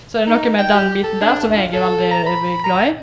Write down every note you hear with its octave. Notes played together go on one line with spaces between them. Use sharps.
D#4
G5
G4
A4
D4
A3
F4
A4
A#5
B5
A#5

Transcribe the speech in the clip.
Så det er noe med den biten der som jeg er veldig, veldig glad i.